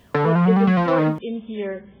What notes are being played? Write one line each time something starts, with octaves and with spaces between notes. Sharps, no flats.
D3
E3
F3
F#3
G3
F#3
F3
E3
D#3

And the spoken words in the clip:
What is important in here